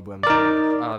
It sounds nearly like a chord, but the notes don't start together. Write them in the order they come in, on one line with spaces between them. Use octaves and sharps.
D5 A#4 D#4